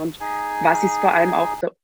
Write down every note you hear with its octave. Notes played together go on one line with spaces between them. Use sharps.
D#4 G#4 G#5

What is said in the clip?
und was ist vor allem auch der